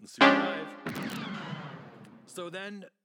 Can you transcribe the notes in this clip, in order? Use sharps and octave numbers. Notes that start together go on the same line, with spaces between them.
F3 G#3 C#4 D4 G4